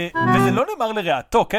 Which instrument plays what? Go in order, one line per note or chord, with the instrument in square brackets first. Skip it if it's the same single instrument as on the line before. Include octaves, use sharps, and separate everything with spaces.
[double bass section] B2 G3 B3 [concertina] E4
[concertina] F#4
G4